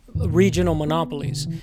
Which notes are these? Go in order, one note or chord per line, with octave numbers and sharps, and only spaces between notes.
F2 G#2 D#3
A#2 A#3
F#1
B3
B2 D3
E3